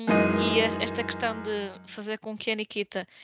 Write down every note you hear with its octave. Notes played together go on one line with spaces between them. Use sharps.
F#2 D#3 E3 G#3 D#5 D#7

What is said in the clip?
e es- esta questão de fazer com que a Nikita,